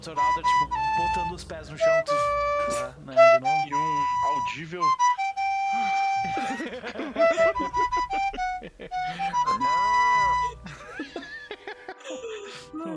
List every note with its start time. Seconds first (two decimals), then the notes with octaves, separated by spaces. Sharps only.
0.16 B5
0.43 B5
0.71 B5
0.75 A5
1.80 E5
2.07 D5
3.16 E5
3.44 G5
3.71 B5
4.80 C6
4.99 B5
5.17 G5
5.36 G5
7.18 E5
7.36 E5
7.54 B5
7.72 B5
7.91 B5
8.09 G5
8.37 F#5
8.91 F#5
9.18 G5
9.32 B5
9.46 C6
9.59 B5